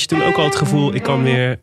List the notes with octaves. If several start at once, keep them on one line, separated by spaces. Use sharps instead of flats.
G4
G3
A#3